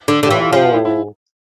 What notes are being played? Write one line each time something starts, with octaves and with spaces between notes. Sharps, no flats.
D3
D3
G4
E3 F4
F4
F3
F4
E4
E4